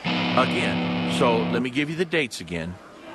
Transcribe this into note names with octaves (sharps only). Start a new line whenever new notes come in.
F3 B3 D#4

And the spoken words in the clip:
again. So let me give you the dates again.